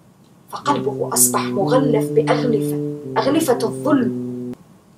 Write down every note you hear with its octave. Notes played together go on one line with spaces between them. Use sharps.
C3
B2
D3
D3
C3
C3
B2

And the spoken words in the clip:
فقلبه أصبح مغلف بأغلفة أغلفة الظلم.